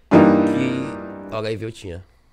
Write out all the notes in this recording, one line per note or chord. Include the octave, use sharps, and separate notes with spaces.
G2 E3 G3 A#3 D#4